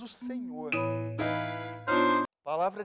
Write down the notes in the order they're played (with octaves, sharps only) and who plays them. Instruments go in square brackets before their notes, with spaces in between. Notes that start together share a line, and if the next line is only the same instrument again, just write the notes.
[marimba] B3
[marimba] A2 C#5 B5 [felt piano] E3 D#6 D#7
[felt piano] E3 D#4 E4 [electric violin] B4 F5
[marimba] B3 F4 C#5 [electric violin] D4 D#4 [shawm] C5 [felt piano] F6